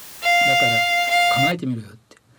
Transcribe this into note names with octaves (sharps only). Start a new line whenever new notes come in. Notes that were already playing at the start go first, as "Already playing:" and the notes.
F5
F5